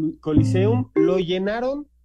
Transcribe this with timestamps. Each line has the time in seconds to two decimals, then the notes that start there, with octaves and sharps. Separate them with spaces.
0.36 A2 G3 C4
0.96 G4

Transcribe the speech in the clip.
Coliseum lo llenaron